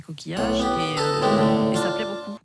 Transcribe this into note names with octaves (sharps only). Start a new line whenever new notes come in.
B1 A2 F#5
B3 G4
A4 B4 D#5 A#5
A2 D#3 G#3 B3 G4
A2 D3
D4 F4